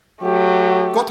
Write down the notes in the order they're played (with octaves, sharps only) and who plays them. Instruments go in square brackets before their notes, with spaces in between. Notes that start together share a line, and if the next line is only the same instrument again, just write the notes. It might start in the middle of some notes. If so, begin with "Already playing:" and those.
[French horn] F#3 [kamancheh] A3 G4